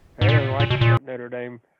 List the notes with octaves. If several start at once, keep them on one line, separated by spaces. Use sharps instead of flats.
G#2
A#2
A#2
B2
A#2